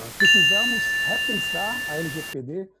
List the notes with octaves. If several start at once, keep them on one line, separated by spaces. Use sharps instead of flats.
A6 F7